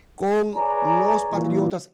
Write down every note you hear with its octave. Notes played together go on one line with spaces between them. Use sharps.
G#4 B4 C#5 D5 G#5 A#5
A#2 E3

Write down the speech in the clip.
con los Patriotas